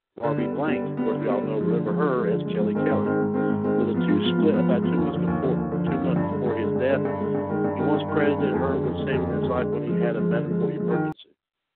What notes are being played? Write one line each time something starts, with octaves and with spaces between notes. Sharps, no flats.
D3
G3 B3
D3
G3 B3
D3
G3 B3
D3
G3 B3
D3
F3 G#3
D3
F3 G#3
D3
F3 G#3
D3
F3 G#3
G#2
D#3 G#3 C4
G#2
D#3 G#3 C4
G#2
D#3 G#3 C4
G#2
D#3 G#3 C4
G#2
F3 B3 F4
G#2
F3 B3 F4
G#2
F3 B3 F4
G#2
F3 B3 F4
D#2
D3 F3
D#2
D3 F3
D#2
D3 F3
D#2
D3 F3
G2
D3 G#3
G2
D3 G#3
G2
D3 G#3
G2
D3 G#3
G2
D#3 G#3
G2
D#3 G#3
G2
D#3
G#3
G2
D#3 G#3
F2
D3 G#3
F2
D3 G#3
F2
D3 G#3
F2
D3 G#3
D3
F3 G#3
D3
F3 G#3
D3
F3 G#3
D3
F3 G#3
D#3